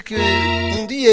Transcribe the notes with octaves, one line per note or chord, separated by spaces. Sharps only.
F2 A#3 F4 A#4 E5 A#5